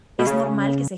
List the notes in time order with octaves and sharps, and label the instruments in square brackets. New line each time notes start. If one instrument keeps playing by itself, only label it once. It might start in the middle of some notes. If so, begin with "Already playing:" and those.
[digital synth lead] B2
C#3